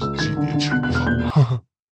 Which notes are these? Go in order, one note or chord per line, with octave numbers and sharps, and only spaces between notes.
C#2 E6
D#3 G#6
D3
D3
B2 F#6
F#6
E1
F6
A#2 G6